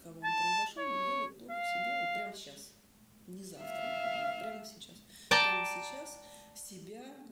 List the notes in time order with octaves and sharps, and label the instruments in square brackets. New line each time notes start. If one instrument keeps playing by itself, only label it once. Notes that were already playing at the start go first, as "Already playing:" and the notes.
[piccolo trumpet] A5
C#5
F5
[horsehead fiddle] E5 F5
[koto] D5 G5 A5 A#5